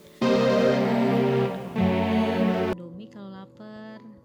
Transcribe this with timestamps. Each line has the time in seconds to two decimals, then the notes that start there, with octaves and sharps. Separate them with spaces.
0.21 C3 G3 A#3 C5 D#5
1.76 F#2 F#3 A3